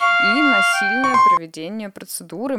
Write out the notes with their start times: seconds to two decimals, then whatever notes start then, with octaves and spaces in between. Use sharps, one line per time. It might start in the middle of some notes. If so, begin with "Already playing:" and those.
Already playing: F5 C#6
0.34 F5
0.74 G5
1.04 C#6
1.14 C6